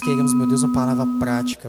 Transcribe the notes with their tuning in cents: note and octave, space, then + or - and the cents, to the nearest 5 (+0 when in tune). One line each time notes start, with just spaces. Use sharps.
B3 +0 D#6 +30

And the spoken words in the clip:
queremos, meu Deus, uma palavra prática,